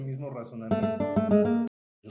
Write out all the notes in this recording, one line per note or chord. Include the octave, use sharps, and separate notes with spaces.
A3
A3
D4
A3
G#3
A#3